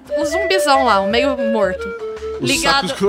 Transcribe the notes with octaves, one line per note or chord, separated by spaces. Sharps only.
D5
E5
D5
E5
E5
D5
D5
C#5
D5
C#5
A#4
A4
A4
F4
E4